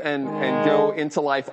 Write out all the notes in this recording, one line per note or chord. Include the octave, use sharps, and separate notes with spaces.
D#3 G#3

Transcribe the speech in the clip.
and, and go into life